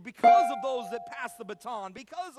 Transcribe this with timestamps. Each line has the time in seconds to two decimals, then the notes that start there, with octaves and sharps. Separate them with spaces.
0.24 F5 G5